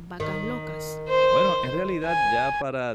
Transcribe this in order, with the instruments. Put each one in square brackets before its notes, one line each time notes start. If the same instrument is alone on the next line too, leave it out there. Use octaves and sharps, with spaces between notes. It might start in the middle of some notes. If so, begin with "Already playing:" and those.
[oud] D#3
[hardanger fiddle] C5
G#5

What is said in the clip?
vacas locas. Bueno, en realidad ya para